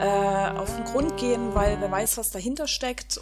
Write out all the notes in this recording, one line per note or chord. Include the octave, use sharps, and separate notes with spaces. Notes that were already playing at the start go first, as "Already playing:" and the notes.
Already playing: E3 G3
C#3 A#3
C#3 G3
E3
D3 F#3